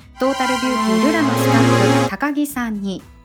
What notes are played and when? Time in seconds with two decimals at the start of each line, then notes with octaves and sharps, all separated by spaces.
0.14 G5 B5 C6 F6
0.59 A3 C6
1.11 A#2 C4 C#4 G#4